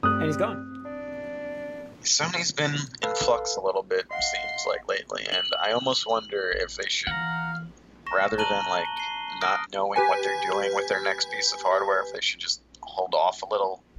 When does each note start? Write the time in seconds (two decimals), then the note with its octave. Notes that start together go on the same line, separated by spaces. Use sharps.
0.03 G2 G3 A3 C4 D#6 F#6
0.85 D4
3.03 A4 B4 F5
4.11 D#5 F5 F#5 C6
5.32 F#7
7.07 E3 F5 F#5 A#5
8.07 C#6 A#6 E7
8.38 A5 A#5 F#6 D#7 F#7 G7
8.85 G7
8.97 C7 D#7 G7
9.41 D#6 F6 F#6 A#6 D7
9.96 G4 B4 G#5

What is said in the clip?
and he's gone. Sony's been in flux a little bit, seems like lately, and I almost wonder if they should, rather than like not knowing what they're doing with their next piece of hardware, if they should just hold off a little